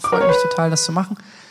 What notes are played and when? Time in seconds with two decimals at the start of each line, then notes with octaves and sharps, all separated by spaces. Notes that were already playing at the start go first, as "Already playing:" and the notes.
0.04 D6
0.12 A#4
0.21 C#5
0.29 B4